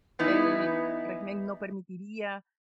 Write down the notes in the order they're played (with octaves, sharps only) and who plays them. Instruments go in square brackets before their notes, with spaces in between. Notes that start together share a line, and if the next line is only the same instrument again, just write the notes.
[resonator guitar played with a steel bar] E3 B3 D#4 E4